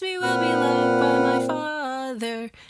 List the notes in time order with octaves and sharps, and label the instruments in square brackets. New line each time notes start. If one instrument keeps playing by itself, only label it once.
[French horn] A#2 [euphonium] C4 [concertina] B4 F#5 F6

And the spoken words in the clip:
me will be loved by my Father,